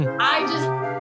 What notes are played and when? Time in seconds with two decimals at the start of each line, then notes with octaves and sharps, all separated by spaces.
0.03 A2 C#3 C#4 C5
0.20 F5 A5 A#5 D6 D#6
0.40 A#3 B3 C#4 G4
0.53 C3 G4
0.82 D4 G#4 B4 F5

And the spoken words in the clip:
I just,